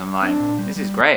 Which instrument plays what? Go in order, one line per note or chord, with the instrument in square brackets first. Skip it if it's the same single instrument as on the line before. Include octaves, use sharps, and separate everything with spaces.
[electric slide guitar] C4 [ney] D4
[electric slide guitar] A#2
G3
G3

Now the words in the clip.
I'm like, this is great.